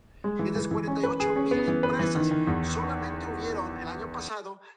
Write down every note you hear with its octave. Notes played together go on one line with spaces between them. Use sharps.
G#3
E3
E3
E3
C#4
B4
G#4
C#4
B3
E3
B4
E3
D#3
D#3
E2